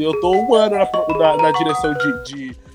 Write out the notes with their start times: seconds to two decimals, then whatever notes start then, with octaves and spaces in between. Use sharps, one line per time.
0.13 G#4
0.33 F#5
0.54 D#5
0.74 F#5
0.94 D#5 C#6
1.10 B5
1.15 G#4
1.25 A#5
1.34 B4
1.39 A#5
1.54 F#5 C#6
1.69 D#6
1.75 F#5
1.84 F#6
1.95 B4 F6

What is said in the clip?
Eu tô um ano na, na, na direção de, de,